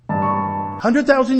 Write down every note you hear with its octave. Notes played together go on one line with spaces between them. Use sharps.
G2 A5
C#6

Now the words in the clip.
100,000